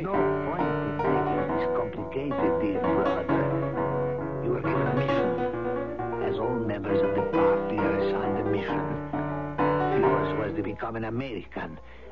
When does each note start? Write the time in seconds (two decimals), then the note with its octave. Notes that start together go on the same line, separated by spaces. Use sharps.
0.13 F#2 D3 G4
0.58 F#2 D3 A#4
0.99 A#4
1.04 F#2 D3 G4
1.15 F#4
1.26 F#4
1.32 B3
1.38 C#4
1.48 F#2 E3 B3
1.94 F#2 E3
2.31 C#4
2.38 F#2 E3 B3
2.75 B3
2.84 F#2 E3 C#4
2.95 B3
3.05 C#4
3.29 F#2 C#3 E3 C#4
3.39 D4
3.51 E4
3.62 C#4
3.73 F#2 C#3 E3 B3
3.91 B3
4.18 F#2 C#3 E3
4.63 F#2 C#3 E3 C#4
4.75 C#4
4.86 B3
4.97 C#4
5.08 A#2 C#4
5.18 B3
5.38 B3
5.53 A#2
5.65 B3
5.76 C#4
5.87 D4
5.99 A#2 F#4
6.12 A#4
6.21 G4
6.43 A#2 A#4
6.89 G2 E3 B4
7.03 B4
7.18 A#4
7.33 G2 E3 B4
7.78 G2 E3 A#4
8.01 G4
8.23 G2 E3 F#4
8.34 F#4
8.46 G4
8.57 A#4
8.68 F#2 D3
9.13 F#2 D3
9.58 F#2 D3 B4
9.80 F#4
9.91 G4
10.03 F#2 D3 A#4
10.48 E3